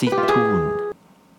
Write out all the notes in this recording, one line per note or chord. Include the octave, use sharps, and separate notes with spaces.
B4
G4
F4
E5
G#4